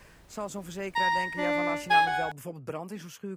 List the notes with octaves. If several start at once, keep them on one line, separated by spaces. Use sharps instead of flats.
A#5
D4
G#5
F#5